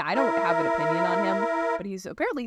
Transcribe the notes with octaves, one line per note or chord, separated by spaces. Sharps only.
E4 A#4